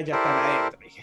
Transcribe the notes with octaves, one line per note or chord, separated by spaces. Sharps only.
E4 G4 A4 A#4 C5 D5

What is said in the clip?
ya están adentro. Dije,